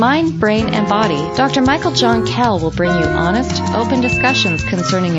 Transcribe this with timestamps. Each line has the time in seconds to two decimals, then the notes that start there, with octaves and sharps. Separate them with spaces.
0.62 G#3 B3 C4
0.77 F4 G#4 C5
1.98 F#4
2.85 F4 D#5 F5 F#6
3.59 A#5
4.02 E7
4.80 E6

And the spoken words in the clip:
Mind, Brain, and Body, Dr. Michael John Kell will bring you honest, open discussions concerning